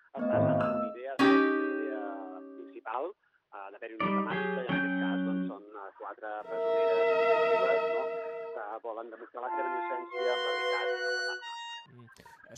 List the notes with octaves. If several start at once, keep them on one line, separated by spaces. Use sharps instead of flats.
A3 B3 D#5
G#1 A2
E6
C#4 D#4 G4
G3 D#4 D5
F#3 G4 G#4
F#3 C#4 G5 G6
A#4 E5
F4 A5
F#4 B4 F5 C6
F#6
A#5